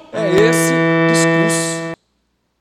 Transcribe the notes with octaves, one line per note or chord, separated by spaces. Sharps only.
E3